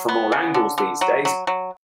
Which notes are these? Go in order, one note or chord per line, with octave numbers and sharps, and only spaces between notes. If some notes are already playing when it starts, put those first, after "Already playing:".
Already playing: F#3
B3
C#3
D3
D3
F#3
F#3
F#3